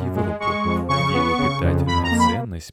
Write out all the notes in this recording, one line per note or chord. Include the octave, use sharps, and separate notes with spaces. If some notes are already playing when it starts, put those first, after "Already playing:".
Already playing: F#2
G#3
G#3 C#6
F2
C#3 C#6
B3
C#3
F2
F2 B5
A#5
A#3
B5